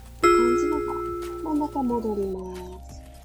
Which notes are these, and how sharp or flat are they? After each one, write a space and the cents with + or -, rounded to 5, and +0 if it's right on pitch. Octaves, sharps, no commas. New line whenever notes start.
F4 +0 G#4 +0 E6 +0